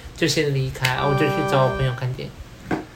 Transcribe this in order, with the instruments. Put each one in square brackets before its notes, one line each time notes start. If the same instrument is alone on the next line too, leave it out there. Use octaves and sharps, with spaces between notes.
[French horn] G3 [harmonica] G5 D6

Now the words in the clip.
就先离开啊，我就去找我朋友看电影。